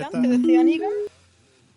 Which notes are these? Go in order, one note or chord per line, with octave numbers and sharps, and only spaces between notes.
B3
E4
G#4